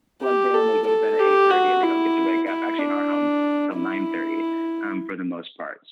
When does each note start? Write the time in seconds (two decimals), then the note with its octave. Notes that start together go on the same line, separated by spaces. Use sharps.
0.22 G4
0.54 A4
0.86 A4
1.19 G4
1.50 F#4
1.83 E4
2.47 E4
2.78 D4
3.75 E4